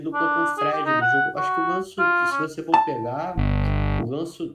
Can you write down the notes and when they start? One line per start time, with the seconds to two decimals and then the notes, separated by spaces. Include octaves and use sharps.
0.14 D4
0.58 G#4
0.72 G4
0.86 D#4
1.02 F#5
1.37 F#4
1.98 F4
2.31 C#4
2.74 A5
3.37 G1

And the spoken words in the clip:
dupla com o Fred. Ele jogou, acho que o Ganso, se você for pegar, o Ganso